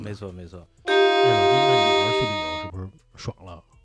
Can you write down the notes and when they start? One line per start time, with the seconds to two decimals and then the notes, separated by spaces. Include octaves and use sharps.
0.88 D#4 F4 G4